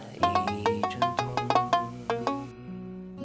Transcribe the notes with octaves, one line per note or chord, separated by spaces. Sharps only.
F4
F#4
G#4
A#4
F#4
F4
G#4
G#4
G#4
F#4
F4
A#3
C#4